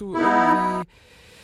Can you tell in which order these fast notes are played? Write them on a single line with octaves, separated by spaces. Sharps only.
E4 B3 D#4